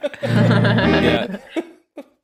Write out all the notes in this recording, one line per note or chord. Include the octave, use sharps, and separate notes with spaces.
A#2 D3 F3
E2 D#4 G4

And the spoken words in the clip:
ja,